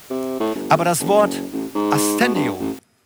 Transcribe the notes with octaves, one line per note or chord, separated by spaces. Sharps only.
C3
A2
G1
F#1
F#1
A1
G#2
B2
G2
A1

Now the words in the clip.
Aber das Wort Astheneo